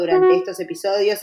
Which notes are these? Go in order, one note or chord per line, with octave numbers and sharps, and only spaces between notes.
F#4
F#4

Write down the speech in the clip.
durante estos episodios.